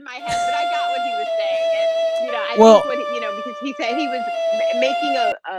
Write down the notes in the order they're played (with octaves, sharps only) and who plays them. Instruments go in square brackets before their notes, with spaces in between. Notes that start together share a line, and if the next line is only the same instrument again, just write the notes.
[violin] F5
E5
D5
F5
E5
F5